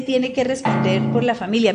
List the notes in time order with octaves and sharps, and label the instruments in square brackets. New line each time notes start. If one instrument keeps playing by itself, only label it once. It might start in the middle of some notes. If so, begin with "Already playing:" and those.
[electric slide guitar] A2 C#3 A5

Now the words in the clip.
tiene que responder por la familia.